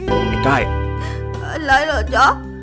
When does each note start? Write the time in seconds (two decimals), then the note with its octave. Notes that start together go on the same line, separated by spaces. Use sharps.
0.08 A1 G4 B4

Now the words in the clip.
ไอ้จ้อยอะไรเหรอจ๊ะ